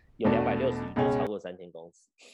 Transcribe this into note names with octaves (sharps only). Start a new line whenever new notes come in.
E2 B2 A3 D4 F#4
C#2 B2 G#3 C#4